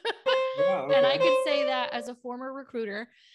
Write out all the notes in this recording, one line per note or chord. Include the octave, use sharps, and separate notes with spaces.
C5
C#5
C#5
C5
D5